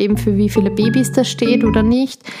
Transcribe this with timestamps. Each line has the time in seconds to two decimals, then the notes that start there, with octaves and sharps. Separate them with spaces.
0.12 A#1 A#2
0.56 G3 A4
0.82 C#3 F#3 G#6
1.46 A3 C#4 D#7
1.64 A1 F2 E3 B5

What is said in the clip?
eben für wie viele Babys das steht oder nicht.